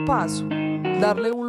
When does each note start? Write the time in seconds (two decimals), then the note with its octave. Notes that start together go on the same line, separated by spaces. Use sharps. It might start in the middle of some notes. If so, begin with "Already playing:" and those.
Already playing: D#3
0.18 G#2
0.51 D#3 D#4
0.85 F#2 F#4
1.18 A#4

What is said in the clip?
paso, darle un